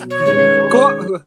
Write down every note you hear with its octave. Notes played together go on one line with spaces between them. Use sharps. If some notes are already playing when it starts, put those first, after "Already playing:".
Already playing: B2 F#3
C#5
D#3 G#3 C#4 B4 C#5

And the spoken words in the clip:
どう？こわ、